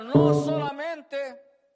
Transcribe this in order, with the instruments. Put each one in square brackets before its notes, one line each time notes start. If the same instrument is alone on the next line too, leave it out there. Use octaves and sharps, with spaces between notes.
[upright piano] D3